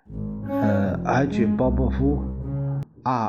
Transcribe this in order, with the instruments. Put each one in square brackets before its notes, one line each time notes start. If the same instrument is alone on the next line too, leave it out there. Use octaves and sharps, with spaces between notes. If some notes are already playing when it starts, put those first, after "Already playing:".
[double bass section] G#1
C#4
F1
G#3
C2
C2
C#3